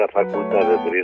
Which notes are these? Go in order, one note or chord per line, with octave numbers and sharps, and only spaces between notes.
F#3 B4
A3 C#5
B3 C#5
G5
B3
A5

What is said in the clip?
la facultad, de